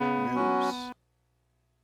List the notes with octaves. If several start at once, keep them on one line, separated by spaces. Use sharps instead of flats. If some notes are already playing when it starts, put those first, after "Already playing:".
Already playing: C#3 B3
F#3 C#4 F#4